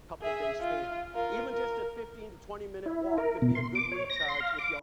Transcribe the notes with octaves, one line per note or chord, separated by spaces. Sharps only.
G#4 E5
F4
F4 A#4
A#4
E4
A#4
B2
C6
D6
C#5
A#6
C6
F5
D6